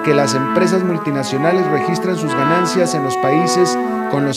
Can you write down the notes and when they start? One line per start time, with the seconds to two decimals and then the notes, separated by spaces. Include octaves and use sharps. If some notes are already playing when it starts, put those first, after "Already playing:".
Already playing: A3 E4
0.28 A3
0.78 G#3
1.29 F#4
1.79 A3
2.28 B3 E4
2.78 F#4
3.28 B3
3.78 A3